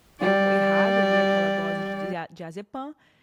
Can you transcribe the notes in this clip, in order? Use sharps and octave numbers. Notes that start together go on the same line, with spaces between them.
G3 D5